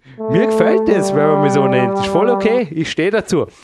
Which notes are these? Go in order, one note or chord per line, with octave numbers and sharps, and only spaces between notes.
A3
G3